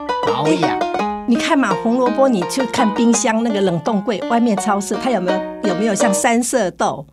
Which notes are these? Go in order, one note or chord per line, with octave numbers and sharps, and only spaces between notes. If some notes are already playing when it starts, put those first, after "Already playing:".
Already playing: D4
B4 B5
B5
G#3 A#4 A#5
A#4 A#5
D#4 F#4 F#5
F4 F5
F#5
G#3 G#4 G#5
D#4
F3 A#4 A#5
G#3 D#4
F3 A#4 A#5
A#4 A#5
A#5
G#3 D#4 B4 B5
A#4 A#5
G#3 G#4 G#5
D4
G#3
D4
F#3 F#4 F#5
A#3 D#4
F#3 D#4 D#5
A#3 D#4
D#3 D4 D5